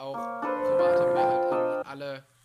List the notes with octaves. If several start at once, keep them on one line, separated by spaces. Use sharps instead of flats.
A#3 C#5
D4 A4 B4 C5
F4
F3 G5 A5
D4 A#4 D#5 E6